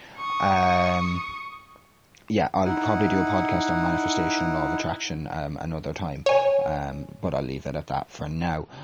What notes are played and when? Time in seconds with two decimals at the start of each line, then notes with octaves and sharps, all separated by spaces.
0.17 C#6 D#6
2.65 D#4 E4 F#5
6.26 C#5 G#5